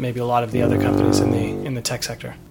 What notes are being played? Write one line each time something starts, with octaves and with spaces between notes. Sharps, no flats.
G1